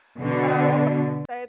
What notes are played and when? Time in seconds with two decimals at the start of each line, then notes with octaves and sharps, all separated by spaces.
0.20 B2 D3